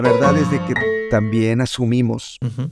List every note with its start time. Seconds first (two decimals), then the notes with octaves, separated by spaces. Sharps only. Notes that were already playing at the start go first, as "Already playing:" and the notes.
0.05 A#4 B4 C#5
0.22 G2 F3 C#6
0.76 A3 A#6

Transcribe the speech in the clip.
verdad es de que también asumimos